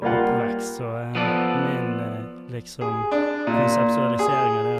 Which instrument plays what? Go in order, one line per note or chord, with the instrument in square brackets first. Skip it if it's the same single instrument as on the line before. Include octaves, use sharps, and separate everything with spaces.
[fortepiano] G3 A#3 F4 F#5
[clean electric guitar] F3 B3 A4 D5
[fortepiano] G#4
D4
A#2
G#4